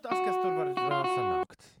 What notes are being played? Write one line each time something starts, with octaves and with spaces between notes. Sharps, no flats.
F#4
F#4
F4
F#4